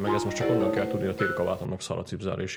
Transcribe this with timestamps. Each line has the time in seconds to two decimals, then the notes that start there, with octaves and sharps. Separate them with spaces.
0.05 D#4 F4 G#5 A#5 C6
0.27 G3 D#5 A#6
0.40 E4 G4 A4 C5 D5 F#5
0.60 A3 D#4 C#5
0.76 B4 C5 F#5
1.19 C5 E6 F#6